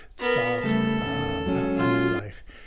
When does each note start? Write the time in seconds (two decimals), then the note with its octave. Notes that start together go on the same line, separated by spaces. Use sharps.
0.20 B3 A#4
0.63 C#3 G3 A3 A4
1.04 E2 D#3 C#4
1.46 F#3 G#3 C#4
1.77 F4